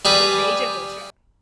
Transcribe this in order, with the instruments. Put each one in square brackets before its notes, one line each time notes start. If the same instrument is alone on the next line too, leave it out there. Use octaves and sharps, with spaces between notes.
[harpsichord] G3 G#4 B4